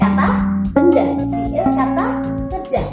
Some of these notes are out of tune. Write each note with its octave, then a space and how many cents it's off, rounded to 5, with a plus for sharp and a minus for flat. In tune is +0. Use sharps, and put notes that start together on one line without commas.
G3 +0
C#4 +15
C4 +40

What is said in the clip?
kata benda fi'il kata kerja